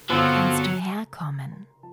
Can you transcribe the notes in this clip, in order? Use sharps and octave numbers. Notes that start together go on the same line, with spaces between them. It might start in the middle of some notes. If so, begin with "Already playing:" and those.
G2 D3 F3 F#3 B3 C4 A4